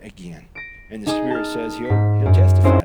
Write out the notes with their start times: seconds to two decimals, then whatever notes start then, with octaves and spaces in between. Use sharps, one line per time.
0.55 A#6 D7
1.07 D#4 G#4 D#6
1.30 A5 F6
1.85 G#2 B6
2.26 F#2
2.64 C4 C#4 D#4 E4 G#4 C5